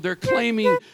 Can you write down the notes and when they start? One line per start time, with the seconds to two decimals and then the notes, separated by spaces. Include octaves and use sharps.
0.26 C5
0.64 B4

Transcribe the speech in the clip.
They're claiming